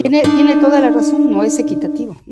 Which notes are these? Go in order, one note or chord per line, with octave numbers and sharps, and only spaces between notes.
D4 D#4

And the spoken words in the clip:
Tiene, tiene toda la razón, no es equitativo.